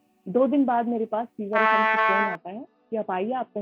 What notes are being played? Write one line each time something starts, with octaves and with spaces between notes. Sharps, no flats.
A3
A3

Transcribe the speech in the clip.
दो दिन बाद मेरे पास फीवर एफ़ से फ़ोन आता है कि आप आइए आपका